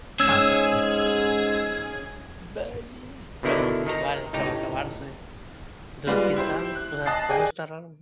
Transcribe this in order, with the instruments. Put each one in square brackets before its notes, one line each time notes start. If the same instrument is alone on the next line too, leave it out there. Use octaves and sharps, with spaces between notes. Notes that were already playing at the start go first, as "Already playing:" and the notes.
[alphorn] G#2 [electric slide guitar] C#4 [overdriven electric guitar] G#4 [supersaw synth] E6 G#6
[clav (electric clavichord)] B2 D3 D#3 E4 A#5
D#3 D#4 A#5
C#2 A2 D#4 G4 A#5
[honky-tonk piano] G3 G#3 F4 B4 D5
E4 G4 C5
F#6
D#5 A5 D#6 F#6 A6 C7
G#4 D5 D#5 G5 G#5